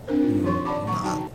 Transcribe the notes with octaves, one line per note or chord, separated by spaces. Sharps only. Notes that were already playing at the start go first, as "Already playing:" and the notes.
C4 D4 A#4 C5
D#4 F4
D#3 F3 G4 C#5 C6 C#6
D5 F#5 A5 B5 D6
D#3 F#3 F#5 A#5 C#6
D#4 F#4 F#5 G5 A5 A#5